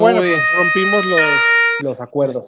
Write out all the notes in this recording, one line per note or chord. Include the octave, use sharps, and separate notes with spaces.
D#5
A#4